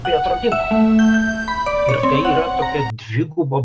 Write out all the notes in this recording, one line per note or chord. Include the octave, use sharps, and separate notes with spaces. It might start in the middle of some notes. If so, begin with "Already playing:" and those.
F#5
E5
A3
G6
G6
B5
D5
C#5
C4
F#5
A#5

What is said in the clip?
prie atradimo. Ir tai yra tokia dviguba